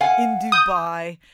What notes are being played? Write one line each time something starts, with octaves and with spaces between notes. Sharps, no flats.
F5 F#5 G#5
D#6 G6